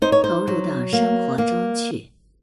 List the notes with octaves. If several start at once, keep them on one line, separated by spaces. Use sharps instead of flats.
D#4 C5
C#5
C5
F#3
A#3
A#3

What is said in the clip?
投入到生活中去，